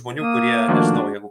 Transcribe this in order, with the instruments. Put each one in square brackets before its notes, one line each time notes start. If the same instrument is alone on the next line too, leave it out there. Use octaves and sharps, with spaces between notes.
[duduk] A#3 [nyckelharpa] D#6
[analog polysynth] D#3 F3 A3 [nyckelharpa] D4 F#4